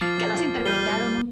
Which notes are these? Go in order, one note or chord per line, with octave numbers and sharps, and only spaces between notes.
F3 D6 F6 A6 C7
F3
F3
G3 G6 C7 D#7 G7
G3